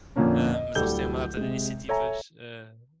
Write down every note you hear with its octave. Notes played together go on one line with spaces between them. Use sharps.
F2 A#2 D3 A#3 C#4 D4
D#5
D1 D2 G3 A4 G6 G7
C3 G#3
A4 C#5 E5 G#5 A#5